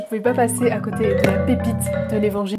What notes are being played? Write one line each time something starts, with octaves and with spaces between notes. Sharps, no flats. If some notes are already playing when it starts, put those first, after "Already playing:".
Already playing: D#5
A2 F#3 B3
C3 D#3 G3
F2 C3 E3 G3
B4
C5
C#5
F2 C#3 F#3 A3 D5
B2 F#3 A3
D5
C3 F3 A3 C#5